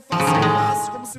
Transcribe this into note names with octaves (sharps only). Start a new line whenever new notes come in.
F3
C#3
D#3
A2
G#3